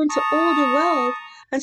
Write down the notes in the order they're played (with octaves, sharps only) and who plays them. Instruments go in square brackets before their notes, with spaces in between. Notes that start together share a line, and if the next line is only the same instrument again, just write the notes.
[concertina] A5 A#5 C#6 D#6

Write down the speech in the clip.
into all the world and